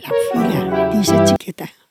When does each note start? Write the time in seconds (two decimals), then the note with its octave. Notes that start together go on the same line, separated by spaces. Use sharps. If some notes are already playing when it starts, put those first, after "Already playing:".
0.10 A#4 C#5
0.30 F#4
0.35 E2 C#3 F#3 E4 G4
0.67 F#4
0.71 E4 G4
1.06 G2 E3 G3 E4 G4